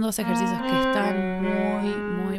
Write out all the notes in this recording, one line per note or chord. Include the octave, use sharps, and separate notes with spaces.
A#3
C4
F#3
F#3
G#3